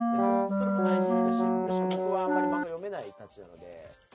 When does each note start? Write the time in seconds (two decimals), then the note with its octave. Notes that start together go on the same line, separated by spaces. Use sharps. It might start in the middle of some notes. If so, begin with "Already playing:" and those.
Already playing: A#3
0.17 G3
0.48 G3
0.78 F#3
1.07 A#3
1.37 F#3
1.67 F#3
1.96 F#3
2.27 D4